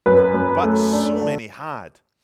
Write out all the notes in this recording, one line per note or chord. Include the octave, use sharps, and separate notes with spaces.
F#2 B4
F#2
A3
D4
D3